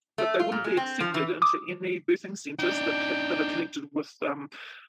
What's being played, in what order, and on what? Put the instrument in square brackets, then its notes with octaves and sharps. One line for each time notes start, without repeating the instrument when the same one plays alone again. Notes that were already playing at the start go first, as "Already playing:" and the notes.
[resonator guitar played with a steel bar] A3
F4
A#2
G#3
C4
F3
E3
[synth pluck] D6 D#6
[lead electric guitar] D4 D#4 [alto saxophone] G5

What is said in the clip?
but they wouldn't be accepted into any birthing centres that that are connected with um,